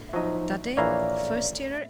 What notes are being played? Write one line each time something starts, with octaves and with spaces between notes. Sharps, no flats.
F3 F#3 D#4 D#5
A#1 E3 A#3 C#5 D5 F5 A#5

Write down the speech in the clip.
তাতে ফাৰ্ষ্ট ইয়েৰৰ